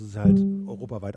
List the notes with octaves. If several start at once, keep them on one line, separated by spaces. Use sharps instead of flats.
G3